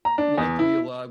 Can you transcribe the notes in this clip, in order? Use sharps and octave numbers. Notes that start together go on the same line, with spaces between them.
A#5
D4
E2
E4